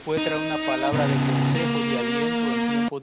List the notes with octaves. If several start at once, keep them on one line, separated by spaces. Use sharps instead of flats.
D#4
C#3 B3
A#3